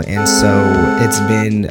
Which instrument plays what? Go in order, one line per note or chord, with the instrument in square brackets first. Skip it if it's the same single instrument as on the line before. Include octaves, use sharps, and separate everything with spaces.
[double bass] G#3 C4 [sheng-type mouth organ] A4 F#5